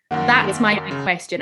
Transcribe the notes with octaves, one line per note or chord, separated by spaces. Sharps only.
F#2 D#3 A#3 F#5
C#3